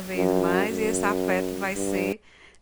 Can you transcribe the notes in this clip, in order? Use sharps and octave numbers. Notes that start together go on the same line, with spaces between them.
F#2
F#2
G2